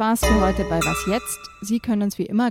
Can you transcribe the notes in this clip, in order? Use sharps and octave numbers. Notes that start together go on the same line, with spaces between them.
B1 G#4 D5 B5 A#6 C7
D6 E6 B6 D#7 E7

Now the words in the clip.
war's für heute bei Was Jetzt. Sie können uns wie immer